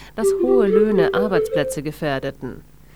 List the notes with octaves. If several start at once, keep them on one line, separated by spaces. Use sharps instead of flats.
G4
F4
G4
G4
A4
G4
B4
A4
C5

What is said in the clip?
dass hohe Löhne Arbeitsplätze gefährdeten.